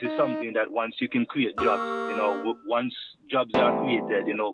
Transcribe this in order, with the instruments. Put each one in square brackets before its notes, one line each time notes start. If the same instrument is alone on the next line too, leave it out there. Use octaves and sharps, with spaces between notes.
[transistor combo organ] D#4
[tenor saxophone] A#3 [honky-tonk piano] G4 C#6 E6
[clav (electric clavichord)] E3 G3 A3 B3 C4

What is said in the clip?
is something that once you can create jobs, you know, once jobs are created, you know,